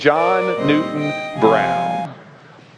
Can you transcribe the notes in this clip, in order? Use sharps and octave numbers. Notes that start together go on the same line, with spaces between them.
A#4 D5
A#2 G3 C4 C5 D#5
D#5 G5
C3 F3 C4 F5 G#5